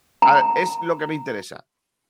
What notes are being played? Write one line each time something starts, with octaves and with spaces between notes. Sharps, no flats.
A#5